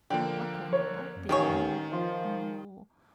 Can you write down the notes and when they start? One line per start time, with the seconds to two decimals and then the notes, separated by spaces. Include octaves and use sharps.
0.10 D3 F3 A#3 D5 G5
0.73 C#5
1.29 A1 D#3 G4 G#4 C#5
1.92 F3 F4